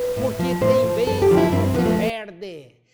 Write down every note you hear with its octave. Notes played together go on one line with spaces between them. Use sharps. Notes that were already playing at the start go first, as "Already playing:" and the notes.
Already playing: B4
A2
F3
A2 C5
F3
G2 A4
G4
D3 F3
E4
G2 C4
C4
D3 B3
F3
A3